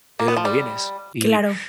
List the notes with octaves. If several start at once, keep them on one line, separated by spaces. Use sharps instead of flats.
A#3
B3
F3
G3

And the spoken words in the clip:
de dónde vienes. Y, Claro.